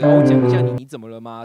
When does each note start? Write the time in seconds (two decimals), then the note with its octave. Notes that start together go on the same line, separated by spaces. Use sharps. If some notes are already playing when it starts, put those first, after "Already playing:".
0.03 D3 D5
0.22 C3
0.41 B2